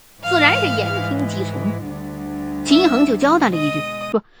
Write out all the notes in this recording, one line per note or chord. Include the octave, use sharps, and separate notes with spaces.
G#2 E3 G#3 F5 F6
D2 D3 G3
E5 E6
B2 G#3 D#5 D#6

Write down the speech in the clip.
自然是言听计从。秦一恒就交代了一句，说